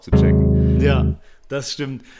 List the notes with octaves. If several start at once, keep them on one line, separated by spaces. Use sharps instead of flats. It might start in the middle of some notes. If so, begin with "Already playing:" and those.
D#2 C3 F#3 G#3